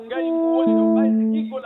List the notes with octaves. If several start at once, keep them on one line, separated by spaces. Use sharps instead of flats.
E4
A3